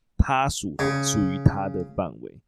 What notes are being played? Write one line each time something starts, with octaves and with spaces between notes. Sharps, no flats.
C#3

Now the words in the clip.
他属合属于他的范围。